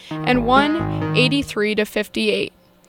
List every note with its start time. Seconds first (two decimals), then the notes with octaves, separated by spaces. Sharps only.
0.11 D#3
0.34 G#1
0.56 G#3
0.79 G#1
1.02 D#3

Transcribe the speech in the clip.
and won 83 to 58.